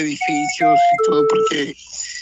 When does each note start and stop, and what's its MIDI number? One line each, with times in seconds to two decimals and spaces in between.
0.21 0.49 78
0.61 0.94 77
0.99 1.46 69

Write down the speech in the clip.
edificios y todo, porque